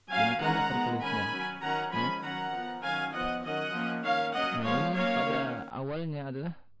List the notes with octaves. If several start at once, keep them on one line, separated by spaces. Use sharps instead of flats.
F#3 C#4 F5 G#5
D#3 G#3 C#4 F#5 A#5
D#3 G#3 B3
D#3 G#3 C#4 G#5 B5
F#3 C#4
D#3 F#3 C#4 F#5 A#5
F3 G#3 C#4 G#5 B5
D#3 F#3 C#4 F#5 A#5
F3 B3
D#3 F#3 C#4 F5 G#5
F3 B3 D#5 F#5
D#3 F#3 C#4 D#5 F#5
F3 A#3 C#4
D#3 A#3 C#4 C#5 F5
F#3 C#4 D#5 F#5
F3 G#3 B3 C#5 F5
F#3 A#3 C#4 C#5 F5
D#3 A#3 C#4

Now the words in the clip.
Demikianlah tertulisnya. Ya. Nah, ini pada awalnya adalah